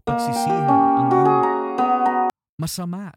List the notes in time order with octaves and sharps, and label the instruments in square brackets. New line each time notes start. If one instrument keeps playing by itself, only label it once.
[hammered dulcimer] A#3
G5
G4
C#4
F#4
G#4
A#5
B3
A#5